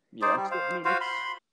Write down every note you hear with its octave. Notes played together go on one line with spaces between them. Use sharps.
D#4 G#4 C5 D5
G3
C5 F5
F4 F#4 C5 F5
B5 C6